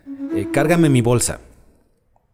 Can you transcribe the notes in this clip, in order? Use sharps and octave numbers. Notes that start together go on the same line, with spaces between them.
C#4
C#4
E4
E4